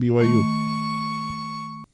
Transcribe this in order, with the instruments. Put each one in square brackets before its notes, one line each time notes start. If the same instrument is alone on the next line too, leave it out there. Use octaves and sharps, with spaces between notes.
[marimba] D#3 A3 [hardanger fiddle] C#6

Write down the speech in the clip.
BYU.